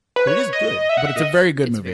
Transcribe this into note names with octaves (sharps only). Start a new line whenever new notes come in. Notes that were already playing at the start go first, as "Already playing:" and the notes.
B4
C#5
D#5
E5
F#5
E5
D#5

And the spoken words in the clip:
But it is good. but it's, a very good it's movie.